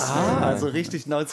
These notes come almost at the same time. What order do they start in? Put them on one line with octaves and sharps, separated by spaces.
F3 G3 F#2 D#3